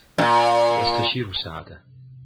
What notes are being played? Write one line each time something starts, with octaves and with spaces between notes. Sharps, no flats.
F#2 A#2